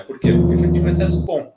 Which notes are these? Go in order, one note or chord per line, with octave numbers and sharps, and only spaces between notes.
D#2 B2 F3